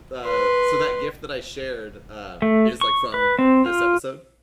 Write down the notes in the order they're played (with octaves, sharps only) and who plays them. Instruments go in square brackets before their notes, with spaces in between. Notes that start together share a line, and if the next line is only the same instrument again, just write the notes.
[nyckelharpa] B4 C6
[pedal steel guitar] A3
C#6
B4
C4
F4